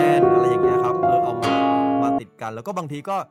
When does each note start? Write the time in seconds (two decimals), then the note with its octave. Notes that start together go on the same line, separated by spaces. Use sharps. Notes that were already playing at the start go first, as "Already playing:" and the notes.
Already playing: D#3 F#3 B3 D#4 F4
0.22 F#4
0.63 F#4
1.03 F5
1.42 A#2 G#3 C#4 G#4